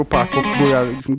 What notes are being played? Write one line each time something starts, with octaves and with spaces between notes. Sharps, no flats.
F#3
C#4
G#3
B3
F#3
G#3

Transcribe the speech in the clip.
och pack och börjar liksom